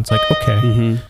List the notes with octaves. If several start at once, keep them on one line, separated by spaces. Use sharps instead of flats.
D#5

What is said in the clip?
It's like, okay, Mm-hmm.